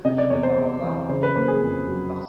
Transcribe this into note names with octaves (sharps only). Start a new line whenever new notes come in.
C3 D#5
D5
E2 C#5
C5
E2
E3
C#3 C5
B4
A#3 C5
G#4
F2
F#3